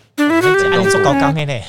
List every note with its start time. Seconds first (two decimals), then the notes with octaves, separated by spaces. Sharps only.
0.18 D4
0.30 E4
0.42 F#4
0.54 G4
0.83 G4
1.09 D4
1.13 C#4